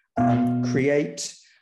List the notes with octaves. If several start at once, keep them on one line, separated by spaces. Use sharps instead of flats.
B2 F5